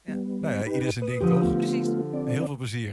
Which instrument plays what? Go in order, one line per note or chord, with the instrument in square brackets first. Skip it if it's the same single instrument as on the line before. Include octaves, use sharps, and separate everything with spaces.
[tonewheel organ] G3 B3
D#4 G4 B4
B4 D#6
[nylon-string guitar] D3 F3 G4
[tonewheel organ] A3 B3 F4
C4 D5